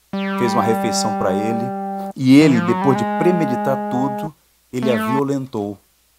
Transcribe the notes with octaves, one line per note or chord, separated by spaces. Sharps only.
G3
E3
F3
F#3
G3
G#3
A3